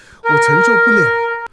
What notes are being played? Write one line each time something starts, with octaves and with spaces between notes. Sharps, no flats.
A#4